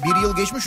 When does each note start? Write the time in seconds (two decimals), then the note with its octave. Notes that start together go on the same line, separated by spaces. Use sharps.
0.03 F#5
0.07 C6
0.10 E6